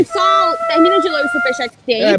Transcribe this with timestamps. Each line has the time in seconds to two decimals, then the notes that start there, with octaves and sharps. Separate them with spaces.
0.11 E5
0.59 E5
1.09 F5